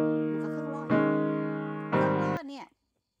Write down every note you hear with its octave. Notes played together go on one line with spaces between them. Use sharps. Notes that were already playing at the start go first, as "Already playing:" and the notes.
Already playing: D#3 A#3 D#4
D#3 G#3 C#4
G#2 D#3 G3 C4